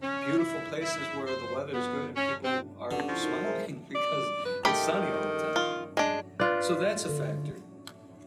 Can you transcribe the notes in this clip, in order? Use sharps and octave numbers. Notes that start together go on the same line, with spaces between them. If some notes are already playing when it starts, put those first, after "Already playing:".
C#4
E4
E4
C5
B3
C#4
C4
D3 C#4 D4 G4
F3 E4 F4 C#6
D#4 F#4 A#4
G#4 A#4 C5 E5
D5
B4
D#3 A3 G4 B5
F4
G#3 D4
F4 B4 D5
D3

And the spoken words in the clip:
beautiful places where the weather is good and people are smiling because it's sunny all the time. So that's a factor.